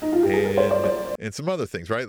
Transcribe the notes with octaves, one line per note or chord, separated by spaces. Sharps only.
D#4
F4
G4
G#4
A#4
C5
D5
D5